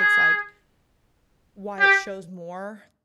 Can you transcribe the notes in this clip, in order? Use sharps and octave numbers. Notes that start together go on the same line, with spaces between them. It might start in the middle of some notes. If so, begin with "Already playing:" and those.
Already playing: G#4
G4